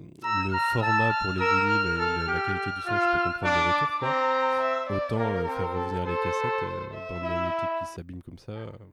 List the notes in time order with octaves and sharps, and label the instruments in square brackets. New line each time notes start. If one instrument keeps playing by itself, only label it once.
[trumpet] A#5 [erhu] E6
[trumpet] A#5 [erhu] F6
[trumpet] A5 [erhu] E6
[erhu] F6
[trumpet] A#4 [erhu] E6
[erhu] F6
[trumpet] A4 [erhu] F6
[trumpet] G4
[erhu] F6
[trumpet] F4
[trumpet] D4 [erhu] D6
[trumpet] C4 [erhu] A#5
[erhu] E5
D5
[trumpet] A#3 [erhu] A#4
[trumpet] C4
[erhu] A4
[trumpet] A4 [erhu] C5
[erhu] E5
[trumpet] E4